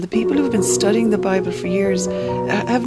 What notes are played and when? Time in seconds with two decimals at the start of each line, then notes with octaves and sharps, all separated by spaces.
0.13 F#4
0.20 F#3
0.35 A#4
0.49 B2
0.56 F#4
0.78 F#3 F4
1.06 B2 F#4
1.35 B2 G#4
1.64 F#3 D5
1.85 B4
1.93 F#3
2.07 D5
2.21 B2
2.28 A#5
2.50 F3